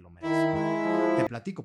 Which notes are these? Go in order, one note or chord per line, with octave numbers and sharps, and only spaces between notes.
D#3 E4
G#3 E4
F3